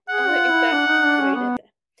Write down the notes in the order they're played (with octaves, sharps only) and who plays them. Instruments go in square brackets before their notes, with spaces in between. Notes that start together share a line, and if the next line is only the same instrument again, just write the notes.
[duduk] G#4 [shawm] F#5
[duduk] F4
E4
D4
D#4
D4
C#4
B3